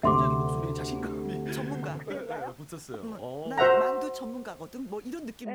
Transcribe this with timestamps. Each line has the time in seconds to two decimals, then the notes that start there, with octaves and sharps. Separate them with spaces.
0.03 D2 C3 E5 C6 D6
3.58 F#4 C5 E5 F#5 A#5